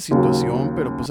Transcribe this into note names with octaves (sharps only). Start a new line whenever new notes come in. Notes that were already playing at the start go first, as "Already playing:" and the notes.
D#2 C#3 F#3